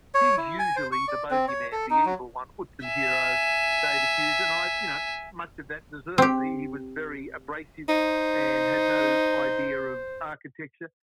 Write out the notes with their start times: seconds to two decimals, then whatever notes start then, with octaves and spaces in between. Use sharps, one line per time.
0.15 C#5
0.38 E4
0.59 G#5
0.76 C5
0.92 C#6
1.08 D5
1.31 C4
1.48 C#5
1.72 A4
1.90 D#4
2.05 F#3
2.86 E5 G#5
6.18 C4 G4
7.89 D#4 C5